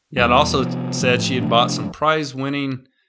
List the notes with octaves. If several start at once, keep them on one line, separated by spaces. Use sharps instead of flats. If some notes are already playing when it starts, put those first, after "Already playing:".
E2 B2 G3
C3 F3 B3
A2 F3 A3
C3 F3 A3 D4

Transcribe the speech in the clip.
Yeah, it also said she had bought some prize winning,